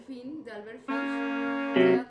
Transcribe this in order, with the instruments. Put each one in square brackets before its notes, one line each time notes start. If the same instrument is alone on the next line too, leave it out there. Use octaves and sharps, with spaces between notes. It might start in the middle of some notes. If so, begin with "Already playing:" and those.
[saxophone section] A#3 C#4
[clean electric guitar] C3 F#3